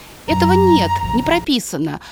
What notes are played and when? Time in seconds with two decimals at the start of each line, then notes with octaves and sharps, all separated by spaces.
0.28 F#2 F#3 A#5
0.74 F#2
1.03 C#3 F3